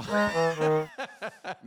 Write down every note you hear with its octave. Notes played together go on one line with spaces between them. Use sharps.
G#3
E3
D#3